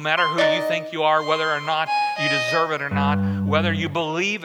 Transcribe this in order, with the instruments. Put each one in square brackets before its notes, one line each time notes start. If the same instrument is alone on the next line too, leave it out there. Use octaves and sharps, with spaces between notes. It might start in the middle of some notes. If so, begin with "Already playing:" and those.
[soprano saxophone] C6
[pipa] D#3 D5 [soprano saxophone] D#5
[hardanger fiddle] C6
G#5
D#5
[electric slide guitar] G2